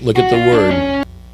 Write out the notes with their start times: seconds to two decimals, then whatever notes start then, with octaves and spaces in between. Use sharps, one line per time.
0.16 F#4
0.34 F4
0.52 D4
0.71 C#4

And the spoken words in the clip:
Look at the word,